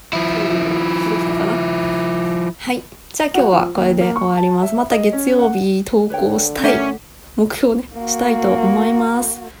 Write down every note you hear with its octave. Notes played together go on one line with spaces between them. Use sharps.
F3 E4
F#4
F3
D#2
A#3
C#6
A5
E5
D#5
C#4
F#5
D3 B4 C#5 G5
A3 C#4 E4 A4 A#4 E5 F#5
A#3 F#4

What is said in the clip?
通りにできたかな。はい。じゃあ今日はこれで終わります。また月曜日投稿したい。目標ねしたいと思います。